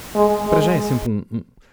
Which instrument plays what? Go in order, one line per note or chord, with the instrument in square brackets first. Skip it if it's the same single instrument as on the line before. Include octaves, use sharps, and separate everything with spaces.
[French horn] G#3
G#3